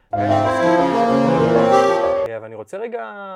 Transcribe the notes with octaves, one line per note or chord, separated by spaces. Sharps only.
G#2 F5
C4 E5
E4 C5
F3
C#3
A#3
C#3 C5
E3 C5
C5
A#2 A#4
C4 C#5
G4
F3
C#5